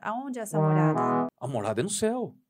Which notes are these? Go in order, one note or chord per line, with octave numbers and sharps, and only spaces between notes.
D#3
B2 E3 G#3 B3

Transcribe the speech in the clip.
Aonde é essa morada? A morada é no céu.